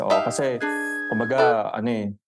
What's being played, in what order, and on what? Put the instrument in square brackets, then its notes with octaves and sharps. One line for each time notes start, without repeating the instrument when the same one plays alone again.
[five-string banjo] D#4 E5 F5 [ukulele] G4
[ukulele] D4 G#4 B4 [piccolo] G#6
[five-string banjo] E4 D5 [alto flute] A4 [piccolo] F#6